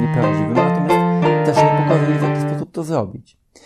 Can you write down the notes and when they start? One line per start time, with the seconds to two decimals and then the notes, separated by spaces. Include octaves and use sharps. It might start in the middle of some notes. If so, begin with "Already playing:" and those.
Already playing: D#3
0.22 D#4 G4 C5
0.55 F3 F4 A4 C5 D#5
0.89 F3 F4 A4 C5
1.22 D#3 D4 F4 A#4
1.55 D3 D#4 A4 D#5 A#5
1.88 G4 C5 D#5
2.22 D4 G4 C5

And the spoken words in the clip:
nieprawdziwym, natomiast też nie pokazuje, w jaki sposób to zrobić.